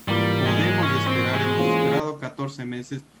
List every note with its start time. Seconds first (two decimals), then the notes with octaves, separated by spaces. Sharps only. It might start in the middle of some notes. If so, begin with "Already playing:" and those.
0.08 G#2 E3 G3 A#3 F4 A#4
0.45 G#3
0.82 C#4
1.07 C4
1.33 G#3
1.57 E3 A#3 C#4 F4 C5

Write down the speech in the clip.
Podemos esperar, hemos esperado 14 meses,